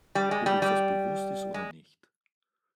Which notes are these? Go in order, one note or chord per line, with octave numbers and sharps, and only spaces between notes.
G3
G#3
G3
G3
G#3